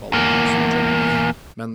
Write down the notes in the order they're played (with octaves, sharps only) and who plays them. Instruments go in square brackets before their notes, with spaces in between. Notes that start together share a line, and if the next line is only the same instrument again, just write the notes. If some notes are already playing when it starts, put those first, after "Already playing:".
[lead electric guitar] E2 A#3